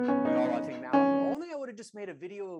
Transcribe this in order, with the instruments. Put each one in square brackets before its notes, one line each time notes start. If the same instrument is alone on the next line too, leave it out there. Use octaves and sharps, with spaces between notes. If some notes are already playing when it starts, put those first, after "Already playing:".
Already playing: [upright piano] B3
C#4
D#4
C#4